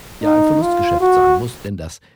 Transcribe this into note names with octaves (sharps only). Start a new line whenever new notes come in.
D#4
F4
F#4